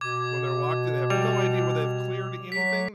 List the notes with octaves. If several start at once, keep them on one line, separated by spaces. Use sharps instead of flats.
B2 D6 G#6
G3 F7
F#3 B6